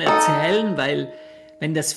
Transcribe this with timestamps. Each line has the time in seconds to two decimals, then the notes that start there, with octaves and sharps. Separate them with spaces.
0.06 D#4 A4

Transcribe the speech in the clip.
erzählen, weil wenn das